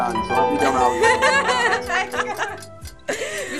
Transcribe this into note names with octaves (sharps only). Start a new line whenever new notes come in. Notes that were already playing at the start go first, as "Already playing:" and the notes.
Already playing: F#3 G5
B5
G5
B3 A5
G5
B3 A5
A5
F#3 A5
F#5
B3 F#5
B3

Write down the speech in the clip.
arancio, eh, mica un altro. Mi